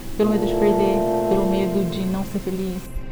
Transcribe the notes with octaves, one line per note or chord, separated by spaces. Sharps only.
A#2 A3